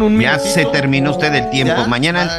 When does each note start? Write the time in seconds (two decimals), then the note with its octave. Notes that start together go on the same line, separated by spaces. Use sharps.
0.21 C#4 A4
0.90 D3 F3 F#3
1.17 A3 F#4
1.57 A#3 F4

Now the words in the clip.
un Ya minutito. se terminó usted el tiempo. ¿Ya? Mañana